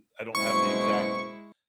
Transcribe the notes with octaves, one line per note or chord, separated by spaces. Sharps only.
F#1 B2 G#3 E4 C5 C#6